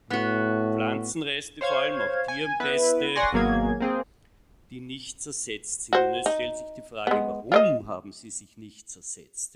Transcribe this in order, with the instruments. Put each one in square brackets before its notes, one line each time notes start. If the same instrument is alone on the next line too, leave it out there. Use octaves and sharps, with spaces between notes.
[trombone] A2 [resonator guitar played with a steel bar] B3 F#4
[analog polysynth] C5 C#5 F5 G#6
G#5
B3 E4 B4
C#5 D5 F#5 G#5 C6 A#6
G#1 B2 F#3 A#3 G#4 G#6
A#3 C4 G#4
[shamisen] F#4 C5
D#4
G#3 B3
F4 D5 D#5